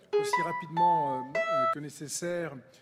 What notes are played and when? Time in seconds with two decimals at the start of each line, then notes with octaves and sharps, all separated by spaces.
0.13 G#4
0.33 B5
0.77 A5
1.35 E5